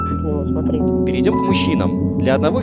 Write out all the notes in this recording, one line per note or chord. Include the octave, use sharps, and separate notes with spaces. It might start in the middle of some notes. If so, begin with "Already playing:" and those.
Already playing: E1 E6
E1
F#3
C3
E2
F#3
F#3
C3
A3 B5
F#2
G1
A3
G1
G1
A3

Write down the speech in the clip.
в него смотреть. Перейдем к мужчинам. Для одного